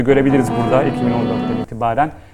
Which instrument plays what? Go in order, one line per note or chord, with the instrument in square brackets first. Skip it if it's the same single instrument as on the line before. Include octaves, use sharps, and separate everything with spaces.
[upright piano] C#2
C3 E3 G#3 B3
[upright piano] C#2 [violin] A#3
[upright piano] C3 E3 G#3 B3
[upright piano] D3 [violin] B3
[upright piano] F#3 A3
D3
F#3 A3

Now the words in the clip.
görebiliriz burada 2014'ten itibaren.